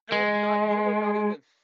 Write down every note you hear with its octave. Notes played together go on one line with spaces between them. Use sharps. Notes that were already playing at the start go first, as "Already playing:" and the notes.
G#3